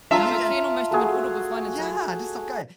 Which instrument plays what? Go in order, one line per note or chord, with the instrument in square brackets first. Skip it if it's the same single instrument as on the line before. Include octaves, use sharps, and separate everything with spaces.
[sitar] F4 E5 [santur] A5 A#5
[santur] A3 F#4 G#4